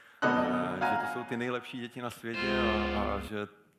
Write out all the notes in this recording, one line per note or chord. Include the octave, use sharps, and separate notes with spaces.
B2 D3 A4 D#5 F#5 F#6
F5 F#5 G#5 A#5
C#2 G#3 B3 F4 C5